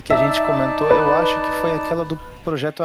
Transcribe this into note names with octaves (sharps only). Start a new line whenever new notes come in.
D#4 D5 E5 A5
B4